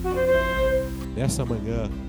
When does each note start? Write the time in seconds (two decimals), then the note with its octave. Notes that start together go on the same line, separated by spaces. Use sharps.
0.04 F#4
0.15 C5
0.27 C5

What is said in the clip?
Nessa manhã,